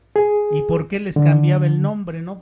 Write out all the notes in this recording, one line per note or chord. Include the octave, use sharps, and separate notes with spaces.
G#4
D3